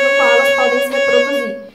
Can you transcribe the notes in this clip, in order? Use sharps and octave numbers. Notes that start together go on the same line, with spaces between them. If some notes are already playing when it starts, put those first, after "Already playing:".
Already playing: C#5
C#5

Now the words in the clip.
no qual elas podem se reproduzir.